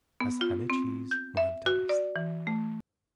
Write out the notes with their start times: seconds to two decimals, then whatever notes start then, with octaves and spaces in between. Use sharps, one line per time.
0.20 B3
0.41 F4
0.70 C4
1.11 G6
1.37 E5
1.66 F#4
1.89 D5
2.16 E3
2.47 A3